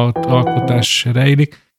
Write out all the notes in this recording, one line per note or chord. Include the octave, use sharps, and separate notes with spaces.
E3 G5
E3
E3 F#5
C3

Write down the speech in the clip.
alkotás rejlik.